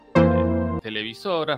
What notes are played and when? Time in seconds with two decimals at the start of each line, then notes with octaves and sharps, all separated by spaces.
0.15 F2 E3 A#3 C5